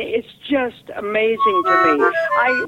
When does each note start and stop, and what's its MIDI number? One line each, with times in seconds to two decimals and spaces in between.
1.37 1.59 85
1.63 1.91 66
1.63 1.91 76
1.63 1.91 88
1.98 2.07 65
1.98 2.07 67
1.98 2.07 69
1.98 2.07 70
2.12 2.24 76
2.12 2.24 92
2.29 2.44 74
2.29 2.44 84
2.45 2.60 84
2.45 2.60 90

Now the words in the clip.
it's just amazing to me. I